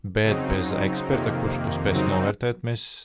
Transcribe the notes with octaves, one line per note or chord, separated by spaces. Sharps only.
C#3 F#3 C4 D#4
F2 C3 D#3 A#3
C#3 F#3 C4 D#4